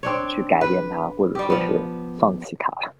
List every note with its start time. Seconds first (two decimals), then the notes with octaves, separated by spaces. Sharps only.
0.03 C4 D4 C#5
0.61 B4
1.35 G3 G4
1.50 F3 B3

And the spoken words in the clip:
去改变它，或者说是放弃他。